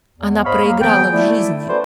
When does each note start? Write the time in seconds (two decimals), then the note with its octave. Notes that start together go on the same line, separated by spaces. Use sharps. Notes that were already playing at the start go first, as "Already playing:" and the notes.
0.16 E2
0.45 G#2 C5 C#5 D#5 F5 B5
0.65 A#3
0.81 D#3 F3 B3 G#4 G5
1.12 A3 E4 D5
1.68 C#4 F#4 A4 B4 C5 D5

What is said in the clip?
она проиграла в жизни.